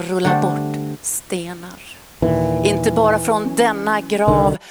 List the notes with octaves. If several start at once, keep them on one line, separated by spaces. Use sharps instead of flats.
D3 G3 A3 C4 D4
D#2 A#2 E3
C#4
C2 D3 D#3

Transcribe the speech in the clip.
rulla bort stenar. Inte bara från denna grav,